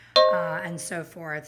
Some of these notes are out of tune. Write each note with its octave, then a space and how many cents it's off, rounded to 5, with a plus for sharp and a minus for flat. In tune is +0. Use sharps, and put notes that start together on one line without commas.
C5 +0 D#5 +0 C#6 -45